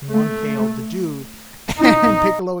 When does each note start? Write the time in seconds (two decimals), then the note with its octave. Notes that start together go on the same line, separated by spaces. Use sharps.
0.11 A3
1.78 D#4